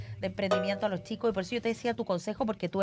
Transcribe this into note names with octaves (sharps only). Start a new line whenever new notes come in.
G3 B4 D#5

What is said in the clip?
de emprendimiento a los chicos y por eso yo te decía tu consejo porque tú